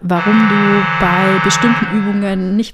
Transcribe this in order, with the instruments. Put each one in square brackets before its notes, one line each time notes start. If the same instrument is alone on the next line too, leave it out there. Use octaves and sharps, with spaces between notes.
[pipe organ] D3 E3 F#3 C5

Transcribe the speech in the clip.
warum du bei bestimmten Übungen nicht